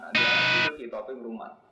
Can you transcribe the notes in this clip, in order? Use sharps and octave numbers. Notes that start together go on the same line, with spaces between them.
D#4 B4